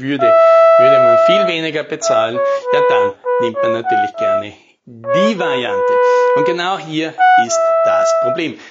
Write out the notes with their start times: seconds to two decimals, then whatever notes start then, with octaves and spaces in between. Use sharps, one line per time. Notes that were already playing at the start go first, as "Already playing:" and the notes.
0.22 E5
2.04 E5
2.35 C#5
2.65 B4
3.26 B4
3.56 C#5
3.85 F#5
4.17 E5
5.07 C#5
5.38 B4
5.68 B4
7.19 F#5
7.50 E5